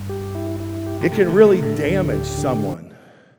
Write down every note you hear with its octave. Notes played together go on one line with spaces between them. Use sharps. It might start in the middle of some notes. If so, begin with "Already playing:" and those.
Already playing: G2
G4
E4
E4
G4
D3
C3 A3
D3
A3
C3
A2 D3
D2
G4
D3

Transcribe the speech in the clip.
it can really damage someone.